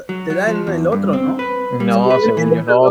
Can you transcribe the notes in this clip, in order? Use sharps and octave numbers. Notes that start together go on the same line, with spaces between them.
F#3
F#3
F3
E2
G2
C4
B4
G3
B4
E3